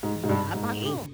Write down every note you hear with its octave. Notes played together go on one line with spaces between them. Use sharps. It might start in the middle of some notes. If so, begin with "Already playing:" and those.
G#2
G#2
G2
G#2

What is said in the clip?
Mira, Paco. ¿eh?